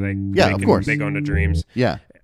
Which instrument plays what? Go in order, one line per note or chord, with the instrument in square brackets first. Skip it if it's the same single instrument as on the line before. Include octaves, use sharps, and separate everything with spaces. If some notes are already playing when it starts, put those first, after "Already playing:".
Already playing: [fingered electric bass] G2
G2
D3
E2